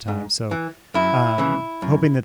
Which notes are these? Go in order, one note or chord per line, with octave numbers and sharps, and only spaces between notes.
G#2
E3
F#2 E4
C#3 E3
F#2